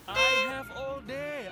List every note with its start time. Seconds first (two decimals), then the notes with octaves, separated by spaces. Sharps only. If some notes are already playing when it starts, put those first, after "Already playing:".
0.16 C5